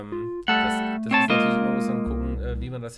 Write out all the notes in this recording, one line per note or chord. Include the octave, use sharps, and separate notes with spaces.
F4
G3 A3 A4 F#5
C4 C#5 A5
G#3 A#3 F4 D#5
C2